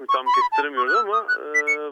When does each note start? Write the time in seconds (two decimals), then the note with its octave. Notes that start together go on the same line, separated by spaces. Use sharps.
0.09 C#6
0.27 B5
0.34 C#6
0.41 B5
0.52 A5
0.77 C#6
0.87 F#6
0.94 E6
1.12 D#6
1.29 F#6
1.55 B6
1.67 C#7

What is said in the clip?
mi tam kestiremiyoruz ama e,